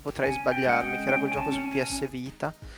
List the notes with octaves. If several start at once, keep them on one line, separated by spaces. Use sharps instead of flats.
C#4 G#5
G5
G#3 F#5
G5
C#4 G5
G#5
A5
C#4
G#5